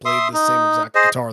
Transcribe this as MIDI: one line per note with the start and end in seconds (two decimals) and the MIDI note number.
0.05 0.28 76
0.05 0.28 84
0.05 0.28 87
0.33 0.83 63
0.95 1.09 68
0.95 1.09 72
0.95 1.09 75